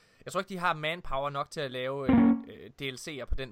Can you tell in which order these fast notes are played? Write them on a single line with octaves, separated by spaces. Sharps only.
C4 A#3 C#4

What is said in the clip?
Jeg tror ikke, de har manpower nok til at lave øh, øh, DLC'er på den